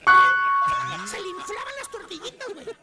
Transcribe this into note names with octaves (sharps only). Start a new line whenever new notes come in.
C#6 F#6